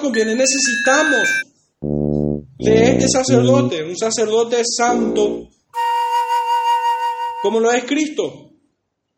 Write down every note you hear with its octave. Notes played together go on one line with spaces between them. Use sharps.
A6
E7
G#6
G6
G6
D7
D2
B1
B2
A#1
B4 A#5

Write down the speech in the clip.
conviene, necesitamos de este sacerdote, un sacerdote santo, como lo es Cristo,